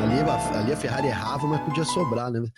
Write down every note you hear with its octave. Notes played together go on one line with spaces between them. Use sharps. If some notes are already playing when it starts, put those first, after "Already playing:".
Already playing: C2 C3 E3 A3 D4
F5
A5
G#2 F3 A3 D4
G#5
C3 F3 A3 A5
B5
A5
B2 B3 D4 G#5
C6
B5
C6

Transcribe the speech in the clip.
Ali, ali a Ferrari errava, mas podia sobrar, né?